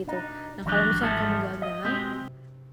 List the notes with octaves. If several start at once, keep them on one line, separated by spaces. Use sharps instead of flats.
D4 D#4
E3 F#3 G3 C4 D4
E2 G#2 F3 G3 A4 E5
D#5
G#3 C4 G4